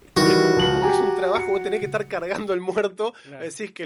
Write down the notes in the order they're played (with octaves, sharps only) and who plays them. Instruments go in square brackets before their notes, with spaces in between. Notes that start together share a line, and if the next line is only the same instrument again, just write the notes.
[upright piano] D#3 E3 G3 [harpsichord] F#4
[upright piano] C#2 F3 F#7
G4 G#5 A#5
C#7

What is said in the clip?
es como que es un trabajo, vos tenés que estar cargando el muerto, decís que